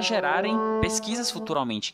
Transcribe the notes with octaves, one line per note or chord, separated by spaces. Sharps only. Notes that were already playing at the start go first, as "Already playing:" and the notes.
Already playing: F#3
G3
A3
A3
B3
A3